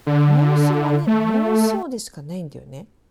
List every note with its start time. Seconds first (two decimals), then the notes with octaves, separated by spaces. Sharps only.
0.07 D3
1.07 A3